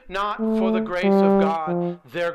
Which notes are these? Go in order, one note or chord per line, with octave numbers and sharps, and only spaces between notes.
A3
G3
F3